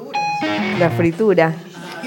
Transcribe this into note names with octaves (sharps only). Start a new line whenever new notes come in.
G#5
D#4 G#4
G#3 F#4
C2 F4
A#2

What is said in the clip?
La fritura.